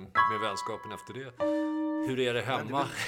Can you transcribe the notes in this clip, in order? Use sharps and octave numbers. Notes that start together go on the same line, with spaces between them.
B5 C#6 E6 G#6 B6
D#4 D5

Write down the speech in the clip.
med vänskapen efter det. Hur är det hemma?